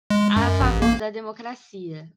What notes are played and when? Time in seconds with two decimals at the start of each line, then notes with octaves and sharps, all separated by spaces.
0.10 G#3
0.36 F#2
0.61 A1
0.82 A#3